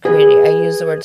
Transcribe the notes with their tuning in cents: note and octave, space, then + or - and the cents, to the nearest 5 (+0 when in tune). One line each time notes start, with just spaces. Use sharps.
G#4 -20 B4 -15